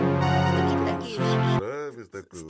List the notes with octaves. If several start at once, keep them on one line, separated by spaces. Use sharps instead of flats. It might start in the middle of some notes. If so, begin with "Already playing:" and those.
Already playing: F#2 C#3 F3
F#5 A#5
C3 F3 A3